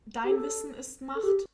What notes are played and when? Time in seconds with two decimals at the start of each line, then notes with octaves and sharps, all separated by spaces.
0.24 G4
0.31 A4
1.15 A4
1.23 G4